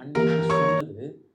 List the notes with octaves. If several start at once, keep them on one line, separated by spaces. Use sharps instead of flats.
E3 A#3 E4 G4 A#4 A#5
C#5 C#6